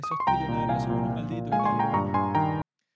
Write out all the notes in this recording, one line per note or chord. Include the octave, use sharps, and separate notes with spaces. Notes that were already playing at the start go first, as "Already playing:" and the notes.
D#6
C#6
C6
C2 G5 A#5
A#2
C2 F5 G#5
A#2
F3
A#2
G#3 F5 G#5
C#6
G#5 C6
A#2
G5 A#5
G2 A#5 C#6
G2 G#5 C6
D#3 G5 A#5